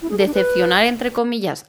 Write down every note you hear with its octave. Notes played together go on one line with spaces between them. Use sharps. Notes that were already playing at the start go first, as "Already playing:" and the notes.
E4
G#4
A4
D4
B4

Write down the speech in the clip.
decepcionar, entre comillas,